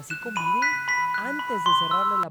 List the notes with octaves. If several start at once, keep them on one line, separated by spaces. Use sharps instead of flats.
F#6 E7
B5 D#7
F#6 B6
B5 B6
F#6
B5
C6
E6